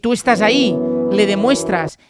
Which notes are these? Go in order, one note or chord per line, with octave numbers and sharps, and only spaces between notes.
F#2 E3 B3